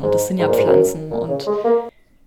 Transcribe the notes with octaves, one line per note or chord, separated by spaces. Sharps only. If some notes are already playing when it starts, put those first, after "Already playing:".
G#2
G#2
A#2
G#2
F#2
A#2
C#3
G#3
A#3